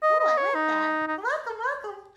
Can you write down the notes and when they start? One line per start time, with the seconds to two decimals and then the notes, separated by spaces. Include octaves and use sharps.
0.02 D#5
0.20 D#5
0.37 C#5
0.55 D#4
1.07 D#4